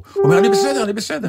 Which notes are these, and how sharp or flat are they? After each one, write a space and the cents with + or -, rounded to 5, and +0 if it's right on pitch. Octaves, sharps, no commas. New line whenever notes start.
G4 +5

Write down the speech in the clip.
הוא אומר, אני בסדר, אני בסדר.